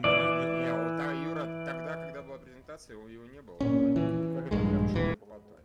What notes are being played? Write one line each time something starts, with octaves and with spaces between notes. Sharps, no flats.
E3 D5
A#2 C#4
E3
A#1 G2 G#3
D#1 E3